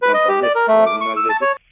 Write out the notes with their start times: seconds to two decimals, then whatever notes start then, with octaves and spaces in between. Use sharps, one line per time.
0.02 B4
0.14 D#5
0.28 G4
0.43 D5
0.55 A#4
0.68 A3
0.86 D6
1.01 C#6
1.16 E6
1.30 A5
1.41 C#5